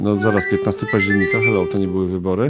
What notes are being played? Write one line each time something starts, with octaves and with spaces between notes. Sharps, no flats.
F#4
F#6
G6
B6
G4
A4
B6
C7
G4 A6
B6
C7
D7